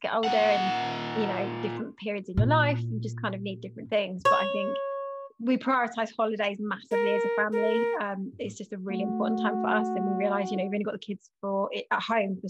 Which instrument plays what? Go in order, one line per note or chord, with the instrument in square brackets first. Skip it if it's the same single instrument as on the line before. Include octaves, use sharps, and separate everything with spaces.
[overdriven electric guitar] A#2 F#5
[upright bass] A#2 E4
[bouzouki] C#5
[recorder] A#4
A#4
[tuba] A3 [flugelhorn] F#4